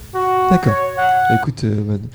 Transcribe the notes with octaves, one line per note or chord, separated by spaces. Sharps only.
F#4
C#5
F#5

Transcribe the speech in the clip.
D'accord. Bah, Écoute, euh, bah,